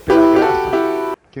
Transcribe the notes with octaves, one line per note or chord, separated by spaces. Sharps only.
E4 G4 B4
G4
F#4 A4
E4 G4